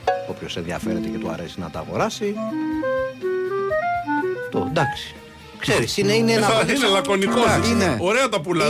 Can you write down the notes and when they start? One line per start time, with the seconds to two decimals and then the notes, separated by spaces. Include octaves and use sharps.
0.07 B4 C#5 F#5
0.83 A3 E4
2.35 A3
2.51 D#4
2.83 C5
3.21 F#4
3.50 G4
3.70 D#5
3.82 F5
4.06 D4
4.22 F#4
4.36 B4
4.52 C4
4.78 G#5
6.02 C3 D4
6.78 C#4 D6
7.27 A#3 F4 G4 D5 E5
7.48 F#2